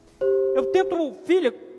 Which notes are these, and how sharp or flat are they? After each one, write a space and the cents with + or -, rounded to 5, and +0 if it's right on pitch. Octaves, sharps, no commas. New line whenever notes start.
G4 +0 C5 +20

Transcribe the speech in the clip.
Eu tento, filha,